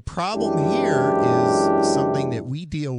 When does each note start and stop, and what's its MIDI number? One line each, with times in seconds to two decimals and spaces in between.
0.35 2.49 42
0.35 2.49 52
0.35 2.49 56
0.35 2.49 62
0.35 2.49 64
0.35 2.49 67